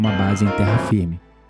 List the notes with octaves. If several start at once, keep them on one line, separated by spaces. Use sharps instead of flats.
G1 F2 F4 C7 F#7
E6 C7
C#4 D#4 F4 A#4
D1 G2 E3 C#4 E4 C5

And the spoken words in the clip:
uma base em terra firme.